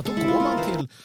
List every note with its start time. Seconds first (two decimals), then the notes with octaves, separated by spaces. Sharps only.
0.05 G#3 A4
0.17 E4
0.23 C4
0.28 F4
0.40 D#4 A#4
0.57 E3 C5